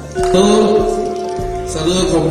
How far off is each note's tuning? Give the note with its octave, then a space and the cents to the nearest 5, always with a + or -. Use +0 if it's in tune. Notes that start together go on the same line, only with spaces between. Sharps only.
F#4 +0 F5 +0